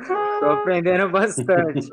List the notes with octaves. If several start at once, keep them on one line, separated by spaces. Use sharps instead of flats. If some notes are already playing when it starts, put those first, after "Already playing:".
F#4
G#4
G#4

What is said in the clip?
Estou aprendendo bastante.